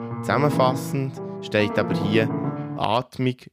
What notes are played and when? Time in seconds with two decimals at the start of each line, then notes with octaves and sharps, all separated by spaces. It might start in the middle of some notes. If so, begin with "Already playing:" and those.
Already playing: A#2
0.11 A#2
0.31 A#2
0.43 C#3
0.53 E3
0.63 E3
1.17 G3
1.59 A#3
1.70 A3
1.80 F3
1.90 E3
2.01 D3
2.15 C#3
2.30 A2
2.44 D3